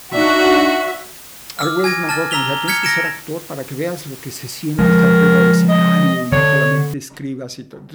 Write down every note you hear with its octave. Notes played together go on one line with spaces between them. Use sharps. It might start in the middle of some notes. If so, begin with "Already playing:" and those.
D4 D#4 F#4 E5
D6 E6 F6
G#5 G#6 A#6 D#7
A5 F6 A6
A#5 E6 B6 F7 G7
F6 G#6 B6 C#7
A#6 D7 E7
F3 G#3 A#4
D#5
D3 C#5